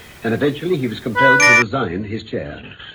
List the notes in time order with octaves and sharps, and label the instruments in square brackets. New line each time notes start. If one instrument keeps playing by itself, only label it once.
[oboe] B4
[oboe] D4 [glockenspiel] A#6 D7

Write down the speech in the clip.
and eventually he was compelled to resign his chair.